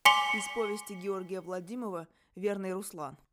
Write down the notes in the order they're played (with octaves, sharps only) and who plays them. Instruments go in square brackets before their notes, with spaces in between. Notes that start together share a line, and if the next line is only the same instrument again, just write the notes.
[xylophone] G#5 C6 D6 B6 C#7 G7